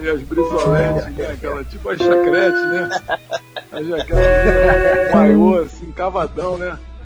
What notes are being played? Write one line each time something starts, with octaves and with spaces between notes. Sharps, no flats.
B4
D#4
D#2
A3
F4 C5
F#6
E1 F#4 C#5
G#3